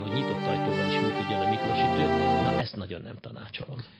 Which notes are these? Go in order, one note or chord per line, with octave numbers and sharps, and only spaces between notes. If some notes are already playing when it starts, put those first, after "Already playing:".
Already playing: D3 G3 D4
A#4
G4
A4
G4
F2 C#3 F3 A#3 E4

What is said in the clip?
hogy nyitott ajtóval is működjön a mikrosütő. Na, ezt nagyon nem tanácsolom.